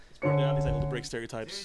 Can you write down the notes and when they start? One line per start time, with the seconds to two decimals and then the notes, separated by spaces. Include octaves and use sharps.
0.22 D3 C#4 C#7